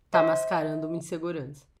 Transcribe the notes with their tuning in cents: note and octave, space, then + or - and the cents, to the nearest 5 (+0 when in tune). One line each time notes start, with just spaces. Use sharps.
C5 +0 E5 -40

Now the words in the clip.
Tá mascarando uma insegurança.